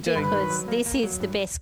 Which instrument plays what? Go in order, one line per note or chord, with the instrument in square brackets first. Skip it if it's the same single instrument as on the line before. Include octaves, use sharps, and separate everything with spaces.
[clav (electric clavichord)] G2 [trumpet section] B4
[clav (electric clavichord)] D#3
F#3
A#3
A#3
F#3
G2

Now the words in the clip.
do. because this is the best